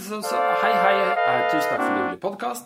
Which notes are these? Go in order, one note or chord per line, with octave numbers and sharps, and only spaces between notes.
A4 C5 D5 F5
A4 B4 D#5 F5
A#3 C4 D4 E4 F#4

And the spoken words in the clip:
Så, så, hei, hei, hei, tusen takk for livlig podkast.